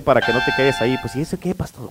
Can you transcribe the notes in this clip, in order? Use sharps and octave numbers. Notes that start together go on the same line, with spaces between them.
F5 G5 A5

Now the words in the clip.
Para que no te quedes ahí. Pues, ¿y eso qué, pastor?